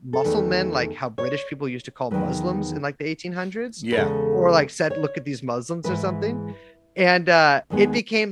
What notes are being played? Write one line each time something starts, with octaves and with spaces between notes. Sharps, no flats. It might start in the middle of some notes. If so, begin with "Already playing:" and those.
A4
E2 D#3 A3 B4
C#5
E2 D#3 F#3 A3 B4
B4
E2 C#3 G#3 A4
C#5
G#2 E3 G#3 B4
D#2 D#3 G#3 B3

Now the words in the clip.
muscle men like how British people used to call Muslims in like the 1800s Yeah. or like said look at these muslims or something and uh it became